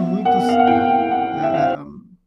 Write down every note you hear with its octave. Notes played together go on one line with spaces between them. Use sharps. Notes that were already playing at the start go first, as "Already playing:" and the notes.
Already playing: B3 E5
A#4 F#5
F5
F#5
E4 G5
E4 F#5
E5
C5 F5